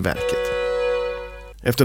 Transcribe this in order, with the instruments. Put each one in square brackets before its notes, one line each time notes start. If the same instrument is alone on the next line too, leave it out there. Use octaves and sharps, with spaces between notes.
[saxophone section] F#3 B4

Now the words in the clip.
verket. Efter